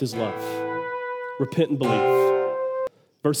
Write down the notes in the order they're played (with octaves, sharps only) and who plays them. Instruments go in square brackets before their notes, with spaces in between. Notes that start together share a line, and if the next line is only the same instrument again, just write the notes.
[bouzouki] A2 E3 B3 [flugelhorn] B4
[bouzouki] C3 G3 B3 F4 [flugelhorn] C5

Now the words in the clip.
his love. Repent and believe. Verse